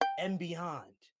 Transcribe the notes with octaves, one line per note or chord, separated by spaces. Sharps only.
G5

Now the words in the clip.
and beyond